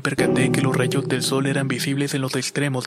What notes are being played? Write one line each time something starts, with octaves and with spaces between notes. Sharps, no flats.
B2 D#3 E3 F#3 G3 G4